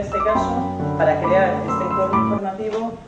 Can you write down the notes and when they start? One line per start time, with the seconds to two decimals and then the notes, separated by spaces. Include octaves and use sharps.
0.12 E6
0.20 D6
0.28 C6
0.35 F#2 G5 B5
0.79 D3
1.24 A3 B5 D6
1.68 F#2 C6 E6
1.90 C6 E6
2.13 A2 B5 D6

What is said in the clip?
este caso, para crear este entorno informativo,